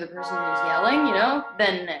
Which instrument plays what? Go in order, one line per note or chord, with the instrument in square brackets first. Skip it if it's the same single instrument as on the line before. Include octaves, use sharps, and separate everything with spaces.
[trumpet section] C#4 A#4 F5